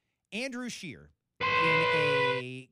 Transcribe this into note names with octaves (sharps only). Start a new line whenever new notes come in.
B4 C6